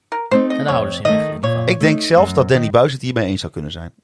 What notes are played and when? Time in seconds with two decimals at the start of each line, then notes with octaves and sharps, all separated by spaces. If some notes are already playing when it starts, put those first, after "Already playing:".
0.12 A#4
0.31 A3 C4 D#4 C5
0.50 D#5
0.68 F2 C#5
1.05 D#3 A3 D#5
1.43 A#2 C#5
1.80 A3 D#4
2.17 F#2
2.55 D#3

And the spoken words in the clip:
En daar houden ze in Mechelen niet van. Ik denk zelfs dat Danny Buis het hiermee eens zou kunnen zijn.